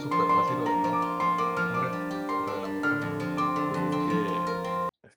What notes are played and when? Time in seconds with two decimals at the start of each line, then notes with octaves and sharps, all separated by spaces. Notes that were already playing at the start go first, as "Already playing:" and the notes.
Already playing: D4 A#4
0.11 F3 C6
0.29 D4 C6
0.47 F3
0.66 A#3 A#5
0.84 F3
0.93 D6
1.02 F4
1.20 F3 C6
1.38 A#3 D6
1.57 F3 F6
1.74 D4 D6
1.93 G3
2.11 G4
2.29 A#4 C6
2.47 D4
2.65 G3
2.83 D3 F6
3.02 F2
3.20 F3
3.37 C4 D6
3.56 D3
3.74 F2
3.92 C4
4.10 F3
4.28 F4
4.47 A#4
4.64 C4